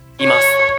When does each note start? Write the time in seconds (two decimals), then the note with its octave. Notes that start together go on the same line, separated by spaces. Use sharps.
0.21 C#5